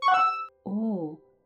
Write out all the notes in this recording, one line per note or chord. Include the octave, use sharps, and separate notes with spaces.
C#6
F#5
E6